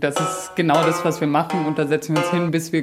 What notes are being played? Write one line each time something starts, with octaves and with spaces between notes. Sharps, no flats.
F#3
F#3
F3
D#3
F3